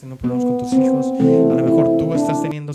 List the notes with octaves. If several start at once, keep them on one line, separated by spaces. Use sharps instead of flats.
B3
C4
C3 E3 A3 C4
E4
D4